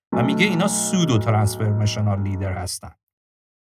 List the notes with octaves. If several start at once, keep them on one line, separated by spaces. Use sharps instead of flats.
B1 A3